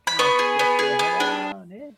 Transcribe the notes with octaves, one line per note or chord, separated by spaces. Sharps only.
B5
B3 C#6
G#4
B3
G#4
B3
D4